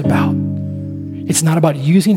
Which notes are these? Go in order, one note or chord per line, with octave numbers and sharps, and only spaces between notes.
G2 D3 G3 C#4 D#4